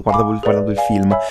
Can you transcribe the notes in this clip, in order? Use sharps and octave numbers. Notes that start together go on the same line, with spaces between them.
F5 G#5 B5 D6
G#4 B4 D5
D5 F5 G#5
C#5 E5 G#5 B5 E6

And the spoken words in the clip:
guardavo, guardando il film.